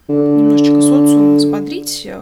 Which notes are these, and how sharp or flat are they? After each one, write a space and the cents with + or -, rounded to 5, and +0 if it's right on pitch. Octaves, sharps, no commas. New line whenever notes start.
D3 -15